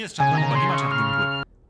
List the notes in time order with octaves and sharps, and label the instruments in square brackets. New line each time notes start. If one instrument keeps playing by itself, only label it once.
[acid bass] C#3 [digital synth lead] G#5
[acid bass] D#3
[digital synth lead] A#5
[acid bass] C#3
[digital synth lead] C6
C#6
F6
F6